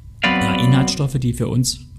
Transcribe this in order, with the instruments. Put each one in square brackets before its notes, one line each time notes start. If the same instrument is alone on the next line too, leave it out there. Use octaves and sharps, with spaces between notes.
[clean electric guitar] F#3 B3 C4 B4 D5 F5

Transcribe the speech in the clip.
ja, Inhaltsstoffe, die für uns